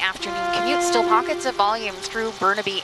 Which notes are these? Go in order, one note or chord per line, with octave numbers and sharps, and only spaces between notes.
F4
G4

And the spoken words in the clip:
afternoon commute. Still pockets of volume through Burnaby